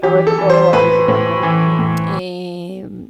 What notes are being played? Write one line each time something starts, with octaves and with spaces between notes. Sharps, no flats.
E3 G4
A4
E3
C5
A2 B4
A2
E3
A2